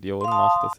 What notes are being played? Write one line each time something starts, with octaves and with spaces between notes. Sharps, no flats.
F5 A5 C6 D#6